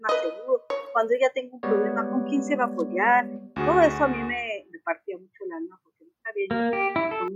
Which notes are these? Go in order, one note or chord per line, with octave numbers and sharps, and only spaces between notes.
B4 D#5
C#5
G3 G#3 B3 C#5 D5
D2 F#4 G#4
A#3
G4
E4
A4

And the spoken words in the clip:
más seguro. Cuando ella tenga un problema, ¿con quién se va a apoyar? Todo eso a mí me, me partía mucho el alma porque no sabía yo con